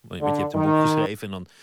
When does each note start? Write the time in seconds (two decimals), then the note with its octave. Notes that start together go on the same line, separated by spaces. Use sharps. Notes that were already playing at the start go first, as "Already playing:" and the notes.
0.21 D3
0.55 D#3